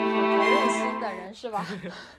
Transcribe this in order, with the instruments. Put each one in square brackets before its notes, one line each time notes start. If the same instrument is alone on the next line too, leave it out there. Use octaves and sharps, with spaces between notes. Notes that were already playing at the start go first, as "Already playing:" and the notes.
Already playing: [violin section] A3 E4 G4
C6